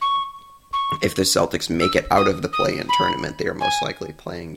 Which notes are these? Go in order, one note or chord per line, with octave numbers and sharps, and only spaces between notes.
C#6
C#6
E6
D#6
D#6
B5
G#5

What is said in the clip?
if the Celtics make it out of the play-in tournament, they are most likely playing